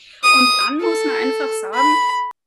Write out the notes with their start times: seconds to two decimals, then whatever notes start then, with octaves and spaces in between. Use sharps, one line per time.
0.23 D#6
0.81 A4
1.74 B5